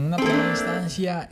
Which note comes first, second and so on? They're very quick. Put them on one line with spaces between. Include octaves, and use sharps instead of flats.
C4 A4 A#3 A3 D4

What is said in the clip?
una primera instancia,